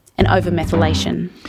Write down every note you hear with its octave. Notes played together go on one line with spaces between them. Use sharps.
G#2
G2
F2
G2
F2